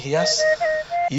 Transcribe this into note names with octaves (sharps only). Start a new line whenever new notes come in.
D#5
D#5
F5
D#5
F5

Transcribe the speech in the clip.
he has he